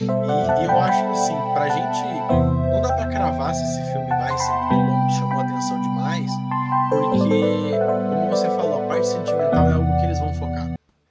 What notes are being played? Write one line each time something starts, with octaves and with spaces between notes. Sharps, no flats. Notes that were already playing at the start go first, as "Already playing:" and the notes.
Already playing: B2 G3 B3 A4
C5 E5
D5 F#5
F#5 A5
G5 B5
G5 B5
F#5 A5
E2 C3 E3 B3 C5 E5
E5 G5
F#5 A5
C6
G5 B5
C3 G3 B3 G5 B5
G5 B5
A5 C6
G5 B5
A4 C5
A2 G3 B3 C5
D5
A4 C5
B4 D5
E5
F#5
C5 E5
B4 D5
A4 C5
B4 D5
D5
E5
E2 C3 E3 B3 D5 F#5